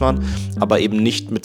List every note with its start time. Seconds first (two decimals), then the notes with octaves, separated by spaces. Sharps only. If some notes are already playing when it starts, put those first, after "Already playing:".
Already playing: D2
0.09 G3
0.33 G2
0.57 G#3
0.80 G#2
1.04 D4